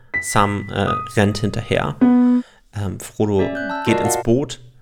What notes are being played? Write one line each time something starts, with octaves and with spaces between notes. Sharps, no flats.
B6
D#6
B3
C#4 D5 E5
F#6 G6
A5 E6
F4 F#4 A#4 D5 D#5 A5
F5 F#5